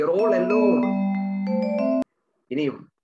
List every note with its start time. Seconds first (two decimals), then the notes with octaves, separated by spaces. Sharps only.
0.19 B3 E5
0.50 B3 D5
0.83 G3
1.15 G3
1.47 A3 C5
1.62 D5
1.79 C4 E5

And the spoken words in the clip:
are all alone ഇനിയും